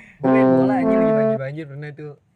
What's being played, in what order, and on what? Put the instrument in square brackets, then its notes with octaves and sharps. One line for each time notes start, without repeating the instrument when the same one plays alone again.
[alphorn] C3 [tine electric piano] C4 C5
[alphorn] A3